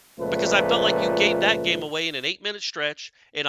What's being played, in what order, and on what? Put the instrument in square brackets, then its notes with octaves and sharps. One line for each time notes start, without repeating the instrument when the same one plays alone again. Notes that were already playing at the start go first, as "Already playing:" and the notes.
[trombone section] C#2 A#2 F3 A3 B4